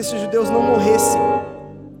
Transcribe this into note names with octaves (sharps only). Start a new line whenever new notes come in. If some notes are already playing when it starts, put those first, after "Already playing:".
E3 D5
E2 G2 G#3 C#4 A#4 A5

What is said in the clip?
esses judeus não morressem.